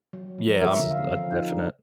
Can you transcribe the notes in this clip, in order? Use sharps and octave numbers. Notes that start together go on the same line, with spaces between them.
F#3
F3
A#4
E5
D3
F5
C4
F3
D#4
D4